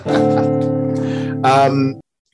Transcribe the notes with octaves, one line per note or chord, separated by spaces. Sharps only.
A2 D3 C4 D#5 F#5 G5